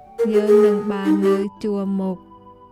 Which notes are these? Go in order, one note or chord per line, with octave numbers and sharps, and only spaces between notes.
A#4
G#4
G#4
D#4
G4